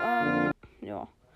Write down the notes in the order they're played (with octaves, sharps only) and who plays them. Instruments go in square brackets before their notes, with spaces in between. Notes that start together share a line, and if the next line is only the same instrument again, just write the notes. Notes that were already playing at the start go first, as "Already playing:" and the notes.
Already playing: [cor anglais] F4
[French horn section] F2 D3